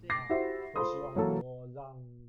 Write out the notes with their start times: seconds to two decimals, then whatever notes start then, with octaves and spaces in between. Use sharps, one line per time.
0.10 D6 A6 A#6 C7
0.30 E4 F#4 G4 C5 E5
0.76 F4 A4 C5 B5 C6 D#6
1.15 E3 F#3 A#3 A4